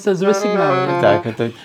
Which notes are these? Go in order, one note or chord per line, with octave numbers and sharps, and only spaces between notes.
G3
G#3
G3
F#3
F3
F3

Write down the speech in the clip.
te złe sygnały. Jakby. Tak, to,